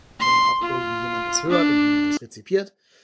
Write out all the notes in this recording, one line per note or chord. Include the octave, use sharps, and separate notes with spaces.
C6
F4
D4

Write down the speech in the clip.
sondern auch irgendwie jemand das hört und jemand das rezipiert.